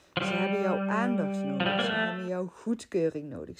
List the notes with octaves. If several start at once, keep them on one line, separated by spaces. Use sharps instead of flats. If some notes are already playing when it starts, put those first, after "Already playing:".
F3
G3
F3
G3
A#3
A3